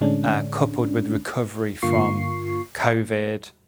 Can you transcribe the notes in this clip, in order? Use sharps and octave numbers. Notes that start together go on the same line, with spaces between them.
A2 D3 G#3 C#4 D4
G2 D3 A#3 F4 C#6 C7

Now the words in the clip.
uh, coupled with recovery from COVID